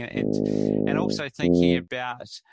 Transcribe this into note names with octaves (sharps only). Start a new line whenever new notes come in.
G#1
F2